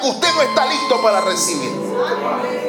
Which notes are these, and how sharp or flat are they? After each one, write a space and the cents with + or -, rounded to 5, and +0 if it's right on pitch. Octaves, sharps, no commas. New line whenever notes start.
A3 +0 C6 +0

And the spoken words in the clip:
que usted no está listo para recibir.